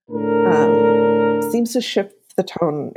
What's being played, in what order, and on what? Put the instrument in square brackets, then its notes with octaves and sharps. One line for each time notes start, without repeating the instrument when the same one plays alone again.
[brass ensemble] A2 D3 D4 A#4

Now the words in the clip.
um, seems to shift the tone